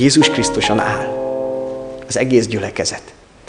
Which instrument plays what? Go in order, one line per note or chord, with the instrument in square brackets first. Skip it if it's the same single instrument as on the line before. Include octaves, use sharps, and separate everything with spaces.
[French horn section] D#3 C#4 [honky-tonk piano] A#4
[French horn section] A2 C3 C5 [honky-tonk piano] G#5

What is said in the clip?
Jézus Krisztuson áll. Az egész gyülekezet.